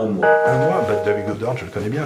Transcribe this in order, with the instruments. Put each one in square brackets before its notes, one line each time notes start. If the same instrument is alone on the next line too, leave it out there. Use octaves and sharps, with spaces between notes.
[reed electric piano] A#4 D#5 G#5 F#6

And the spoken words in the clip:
un mois. Un mois? Bah, David Goodhart, je le connais bien.